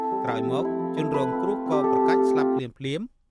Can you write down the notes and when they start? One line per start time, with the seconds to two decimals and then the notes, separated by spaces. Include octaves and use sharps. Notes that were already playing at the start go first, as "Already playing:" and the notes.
Already playing: C4 E4 A4
0.11 G3
0.28 C4 E4
0.45 F3
0.62 A3 E4
0.79 F3
0.97 A3 E4
1.14 A3 B4
1.32 C4 F4
1.49 A3
1.66 C4 F4
1.72 G4
1.84 A3 A4
2.00 C4 F4
2.18 A3
2.35 C4 F4